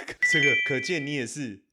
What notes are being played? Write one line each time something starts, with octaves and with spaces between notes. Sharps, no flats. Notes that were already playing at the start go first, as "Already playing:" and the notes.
B6
G7
D7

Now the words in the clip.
这个可见你也是。